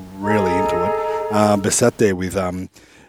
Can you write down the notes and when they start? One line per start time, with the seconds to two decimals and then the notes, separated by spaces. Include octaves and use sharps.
0.24 G#4 A4 D#5 A#5